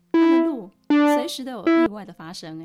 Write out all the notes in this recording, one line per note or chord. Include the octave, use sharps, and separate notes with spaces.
E4
D4
E4